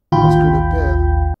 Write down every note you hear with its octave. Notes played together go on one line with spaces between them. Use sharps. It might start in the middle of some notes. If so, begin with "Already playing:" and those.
A1 D#2 F4 G5 B5 G6